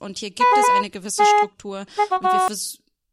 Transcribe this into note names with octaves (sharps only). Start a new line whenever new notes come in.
B4
G#4
B4
G#4
G#4
F#4
F#4